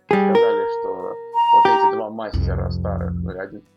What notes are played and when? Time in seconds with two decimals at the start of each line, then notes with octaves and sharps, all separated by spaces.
0.11 G3 G#4
0.35 A#4
1.33 A#5
1.65 G4
2.33 C2 F2